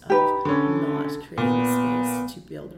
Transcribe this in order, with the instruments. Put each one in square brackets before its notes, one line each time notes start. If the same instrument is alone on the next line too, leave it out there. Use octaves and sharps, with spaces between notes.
[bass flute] D#4 [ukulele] G4 B4
[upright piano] D3 C#4 [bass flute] A4
[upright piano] A#2 [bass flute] B3